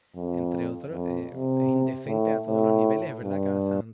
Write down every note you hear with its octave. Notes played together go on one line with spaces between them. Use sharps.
F2
F2
C3
A2
A2
G2